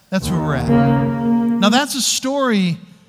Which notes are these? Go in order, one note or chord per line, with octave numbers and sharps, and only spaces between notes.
D#2
C#3 A#3
A#3